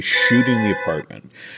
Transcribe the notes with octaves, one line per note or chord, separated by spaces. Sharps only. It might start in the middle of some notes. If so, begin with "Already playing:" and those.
B4 C5 G#5 A6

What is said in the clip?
shooting the apartment.